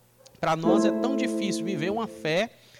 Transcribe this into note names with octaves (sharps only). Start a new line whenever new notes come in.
A3 E4 A4 C5